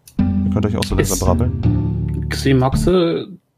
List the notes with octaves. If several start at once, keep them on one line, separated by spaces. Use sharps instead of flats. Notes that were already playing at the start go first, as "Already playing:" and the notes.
F2 G3 B3
F#1
E2 G2 C3 A#3
D2 A2 F3 D4
D1 D3 A3